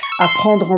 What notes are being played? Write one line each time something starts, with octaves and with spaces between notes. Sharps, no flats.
C#6
E6
C6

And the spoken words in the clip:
à prendre en